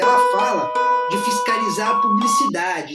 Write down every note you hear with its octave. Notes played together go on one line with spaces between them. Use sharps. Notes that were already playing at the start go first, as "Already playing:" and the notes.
B4
D#5
B4
B4
C#5
C#6
C#6